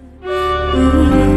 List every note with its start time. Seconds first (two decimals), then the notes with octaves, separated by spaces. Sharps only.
0.24 F#4 D5
0.76 C4